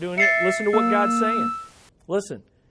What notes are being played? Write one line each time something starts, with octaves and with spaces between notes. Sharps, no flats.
E5 A6 C7 C#7
A#3 E6